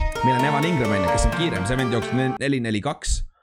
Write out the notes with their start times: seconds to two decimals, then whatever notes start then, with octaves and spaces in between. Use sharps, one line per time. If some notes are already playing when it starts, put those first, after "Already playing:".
Already playing: D#4
0.15 A#4
0.39 A3
0.62 A3
0.85 D4
1.08 A#3
1.32 F3
1.56 A#3
1.79 G4
2.02 A3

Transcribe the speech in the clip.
meil on Evan Ingram on ju, kes on kiirem, see vend jooksis neli, neli, kaks.